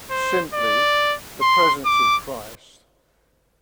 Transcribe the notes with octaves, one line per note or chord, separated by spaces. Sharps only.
C5
D5
C6
D6